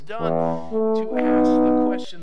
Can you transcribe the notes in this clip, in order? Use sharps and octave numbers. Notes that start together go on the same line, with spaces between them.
E2
A3
B3 D#4